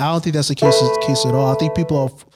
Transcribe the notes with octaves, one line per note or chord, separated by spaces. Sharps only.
A3 B4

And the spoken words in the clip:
I don't think that's the case case at all. I think people are